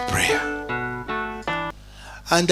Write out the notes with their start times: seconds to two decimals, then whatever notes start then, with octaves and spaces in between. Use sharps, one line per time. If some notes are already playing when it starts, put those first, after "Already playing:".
Already playing: B3
0.29 D4 A4
0.69 B2
1.08 A3 F#4 A4
1.48 E3 D4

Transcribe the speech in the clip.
prayer. And